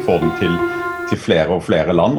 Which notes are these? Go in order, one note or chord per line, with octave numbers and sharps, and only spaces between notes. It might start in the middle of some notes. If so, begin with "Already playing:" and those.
Already playing: F4 F#4
F4
F4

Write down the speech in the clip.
Få den til, til flere og flere land.